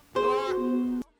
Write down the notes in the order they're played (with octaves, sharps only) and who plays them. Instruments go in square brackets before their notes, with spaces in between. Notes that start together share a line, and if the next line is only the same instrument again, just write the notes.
[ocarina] G#4 [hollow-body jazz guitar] C5
[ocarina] F#4
B3